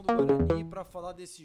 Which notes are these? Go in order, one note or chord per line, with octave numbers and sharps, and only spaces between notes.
A#3
C#3
C#3
E2
E3